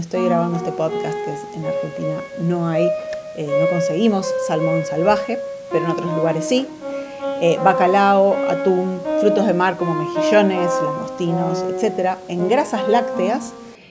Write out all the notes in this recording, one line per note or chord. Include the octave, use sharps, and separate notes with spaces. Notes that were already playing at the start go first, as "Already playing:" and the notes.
A#3
F#4
G#4
C#5
C#5
D#5
C#5
C5
C#5
C#5
F4
D#4
C#4
C#4
C4
C#4
D#4
F4
D#4
C4
F#3
G#3
C4
A#3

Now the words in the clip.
estoy grabando este podcast, que es en Argentina, no hay, eh, no conseguimos salmón salvaje, pero en otros lugares sí. Eh, bacalao, atún, frutos de mar como mejillones, langostinos, etc. En grasas lácteas